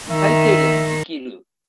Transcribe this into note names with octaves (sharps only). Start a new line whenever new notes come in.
D#3 E5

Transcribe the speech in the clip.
最低限生きる